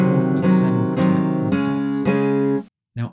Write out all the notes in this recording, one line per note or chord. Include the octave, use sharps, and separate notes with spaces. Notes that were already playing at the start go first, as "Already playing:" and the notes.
Already playing: C3 D#3 F#3 C4
C3 D#3 F#3 C4
C3 D#3 F#3 C4
C#3 G#3 C#4
C#3 G#3 C#4